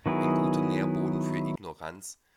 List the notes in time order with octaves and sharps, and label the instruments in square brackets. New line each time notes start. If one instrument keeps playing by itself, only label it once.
[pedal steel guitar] D#3 F#3 B3 E4 G#4